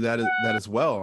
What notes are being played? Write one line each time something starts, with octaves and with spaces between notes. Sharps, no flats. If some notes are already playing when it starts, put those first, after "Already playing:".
F#5